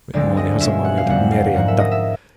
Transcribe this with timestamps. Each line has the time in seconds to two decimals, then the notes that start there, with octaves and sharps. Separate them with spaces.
0.13 D2 D3 F3 G#3 C4 D5
0.37 D#5
0.60 E2 B2 G#3 C#4 F4 E5
0.85 F#5
0.98 F5
1.06 F2 D3 G3 B3 F#5
1.32 F5
1.55 G#2 F3 A#3 F#5
1.68 E5
1.79 D#5
1.91 E5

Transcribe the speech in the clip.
mä oon ihan samaa mieltä kuin Meri, että